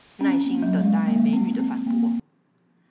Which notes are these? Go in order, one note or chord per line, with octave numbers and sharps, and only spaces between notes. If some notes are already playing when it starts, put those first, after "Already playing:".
C#4
C4
A#3
F#3
G#3
A#3
C4
C4
A#3